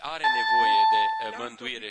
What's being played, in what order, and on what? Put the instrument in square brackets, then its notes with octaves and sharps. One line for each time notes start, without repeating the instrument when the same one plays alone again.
[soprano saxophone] A5